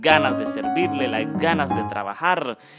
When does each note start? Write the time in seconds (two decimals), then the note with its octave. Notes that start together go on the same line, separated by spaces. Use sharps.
0.10 G#2 D#5
0.29 C#4
0.46 C#4
0.63 C#4 F#5
0.82 G#2
0.99 C#4
1.17 D#3
1.35 F#2
1.52 F#2
1.70 G#2 G#5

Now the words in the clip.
ganas de servirle, las ganas de trabajar,